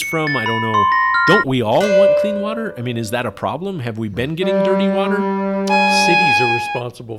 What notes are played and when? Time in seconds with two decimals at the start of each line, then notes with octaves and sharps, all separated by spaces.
0.02 C#7
0.27 A6
0.46 B5
0.74 C6
0.92 A#6
1.14 F6
1.27 A#6
1.80 D4 B4 C5
4.42 G3
5.70 G#5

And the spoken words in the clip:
from. I don't know. Don't we all want clean water? I mean, is that a problem? Have we been getting dirty water? Cities are responsible